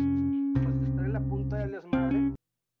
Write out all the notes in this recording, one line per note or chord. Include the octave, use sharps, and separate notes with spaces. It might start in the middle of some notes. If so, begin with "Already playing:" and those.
Already playing: F2 C3 C#4
C2 C3
C2 C3 C4
C#4